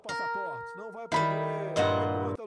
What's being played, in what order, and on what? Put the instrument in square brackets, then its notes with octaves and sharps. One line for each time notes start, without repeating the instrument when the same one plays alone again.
[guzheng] A#4
[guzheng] D#3 G3 [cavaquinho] E4 B5
[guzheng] G2 A#2 E4 [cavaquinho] D#5 F#5